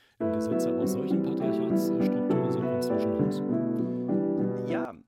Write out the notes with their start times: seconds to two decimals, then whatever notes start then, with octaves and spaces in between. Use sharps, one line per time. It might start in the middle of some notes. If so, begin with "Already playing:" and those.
0.20 A3 E4 B4 E5
0.51 F#3 B3 E4 B4 E5
0.81 G3 C4 F#4
1.10 E3 G3 C4
1.40 F#3 A3 E4 G4
1.70 E3 G3 B3 E4
2.00 G3 B3 D4 G4
2.29 C3 F#3 B3 E4 A4
2.60 B3 F#4 B4 E5
2.89 A3 E4 G4 B4 D5
3.19 D3 G3 B3
3.49 B2 A3 E4
3.79 B2 F#3 B3
4.08 E3 G3 D4 G4
4.38 B2 G3 B3
4.68 B3 E4